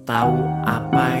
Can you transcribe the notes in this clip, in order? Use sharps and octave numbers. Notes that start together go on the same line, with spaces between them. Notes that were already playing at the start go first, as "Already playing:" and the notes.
G#5
D#2 D#3 F#5
C#3 E3 F#5